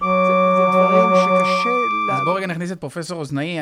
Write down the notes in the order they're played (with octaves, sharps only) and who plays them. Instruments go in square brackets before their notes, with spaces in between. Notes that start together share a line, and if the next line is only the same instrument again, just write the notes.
[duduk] F#3 [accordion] D6